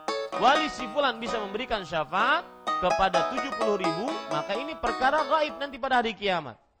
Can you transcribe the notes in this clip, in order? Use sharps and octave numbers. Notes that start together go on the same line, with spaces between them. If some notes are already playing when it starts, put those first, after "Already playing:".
Already playing: D#3
A4 C#5
F#3 B3 D#4
G#5
D#5 F#5
D#3
F#3 B3 D#4
D#3
F#3 B3 D#4
D#3 D#5 F#5
E5 G#5
F#3 B3 D#4 E5 G#5
D#5 F#5
D#5
E3 C#5 E5
E4 G#4
A3 C#4 E4
E4
E3 E4
D#4 F#4
A3 C#4
A4 C#5
E3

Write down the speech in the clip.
Wali si fulan bisa memberikan syafaat kepada 70 ribu, maka ini perkara gaib nanti pada hari kiamat.